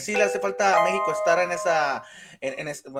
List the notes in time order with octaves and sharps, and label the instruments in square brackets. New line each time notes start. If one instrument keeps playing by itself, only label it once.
[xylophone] B4 G5 E7
[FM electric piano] D#5 C6 [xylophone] E5 G#5